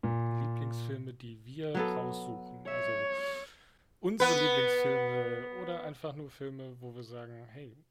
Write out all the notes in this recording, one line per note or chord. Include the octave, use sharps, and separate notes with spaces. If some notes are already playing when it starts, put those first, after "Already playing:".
A#2
F#3 B3 A4
C#5 E5
B3 B4